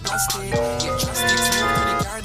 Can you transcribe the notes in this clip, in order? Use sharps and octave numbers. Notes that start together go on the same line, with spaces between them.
G5 F6 F#6
B2 A#4 D5 G#5
C5 D#6
A#3 F4 B4 F6 A6
A2 G#4 F5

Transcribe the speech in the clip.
plastic. It drastic smoke from the car,